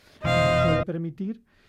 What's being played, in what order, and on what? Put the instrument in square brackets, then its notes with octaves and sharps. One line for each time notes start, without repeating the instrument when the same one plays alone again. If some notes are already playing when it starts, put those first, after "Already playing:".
[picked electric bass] F1 B2 E3 [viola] C5 F5 [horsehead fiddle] D#5